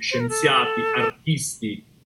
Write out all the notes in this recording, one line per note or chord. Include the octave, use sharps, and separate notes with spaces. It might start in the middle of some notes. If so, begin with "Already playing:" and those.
C5
A#4
A4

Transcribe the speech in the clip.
scienziati, artisti.